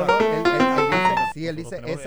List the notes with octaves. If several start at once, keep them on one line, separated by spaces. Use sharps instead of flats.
A#4
A3
F4
C4
A4
F#3
A#5
A5